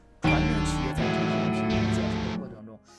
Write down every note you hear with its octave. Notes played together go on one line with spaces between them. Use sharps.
D1 D#2 D3 F#3 D7
E2 A2 F#3 G#3 C4
D2 G#2 F3 A3